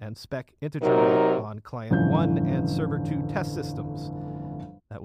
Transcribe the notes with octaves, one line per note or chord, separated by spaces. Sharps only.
C3 F#3 D#4 A#4
G1 F2 A2 E3 C#4 G6